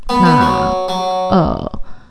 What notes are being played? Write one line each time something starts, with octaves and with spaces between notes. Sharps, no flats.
B3
B3
F#3
F#3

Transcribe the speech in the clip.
那呃，